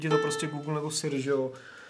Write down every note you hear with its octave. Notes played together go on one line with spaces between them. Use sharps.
A4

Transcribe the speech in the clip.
ti to prostě Google nebo Siri, že jo,